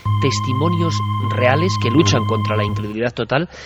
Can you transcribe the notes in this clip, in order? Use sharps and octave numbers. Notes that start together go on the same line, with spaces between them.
G#2 C6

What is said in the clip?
testimonios reales que luchan contra la incredulidad total,